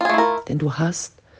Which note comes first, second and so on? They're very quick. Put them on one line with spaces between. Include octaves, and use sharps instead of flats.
F4 G#4 A3 E4 A#4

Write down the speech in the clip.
denn du hast